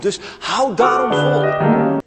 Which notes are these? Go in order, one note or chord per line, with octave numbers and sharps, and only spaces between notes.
F#4 A4 F#5 C#6 D6 F6
D3 D4 G#4 B4 G7
G4 D#5 E5
D#3 F#3 G3 A3 A#3 G#4
C#4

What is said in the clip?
Dus hou daarom vol.